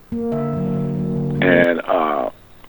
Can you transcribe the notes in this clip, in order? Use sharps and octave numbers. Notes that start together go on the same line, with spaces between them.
A#3
D3 E5
F#3 A#3
D3
F#3 A#3
D3
G3 A#3